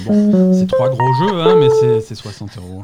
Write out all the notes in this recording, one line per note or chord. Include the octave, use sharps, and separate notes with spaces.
G#3
F#3
C5
A#5
A4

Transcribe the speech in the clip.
Bon, c'est trois gros jeux, hein, mais c'est c'est 60 euros.